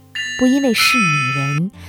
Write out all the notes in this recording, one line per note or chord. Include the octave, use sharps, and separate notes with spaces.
A6 B6 F7
E6 F#6 C7 C#7 D#7